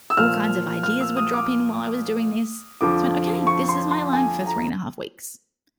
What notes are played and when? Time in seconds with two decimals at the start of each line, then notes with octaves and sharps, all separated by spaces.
0.10 E6
0.17 A#2 F3 F6
0.83 F6
1.01 E6
1.17 D#6
1.34 D6
2.81 F2 D3 F3 D6
3.47 C#6
3.69 C6
3.91 C6
4.13 G#5
4.46 A#5